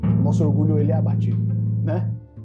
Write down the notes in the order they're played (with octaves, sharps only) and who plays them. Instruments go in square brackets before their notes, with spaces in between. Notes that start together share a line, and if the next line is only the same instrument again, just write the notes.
[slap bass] A2 E3 F#3